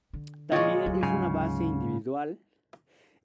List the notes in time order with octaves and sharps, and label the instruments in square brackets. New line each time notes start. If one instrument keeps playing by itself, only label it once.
[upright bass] D3
[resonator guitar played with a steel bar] A#2 C#5 D#5 [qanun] G#3 F4
[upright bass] D2 F#3
[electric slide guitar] G#2 C#3 [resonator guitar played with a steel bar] G#5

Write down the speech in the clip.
también es una base individual.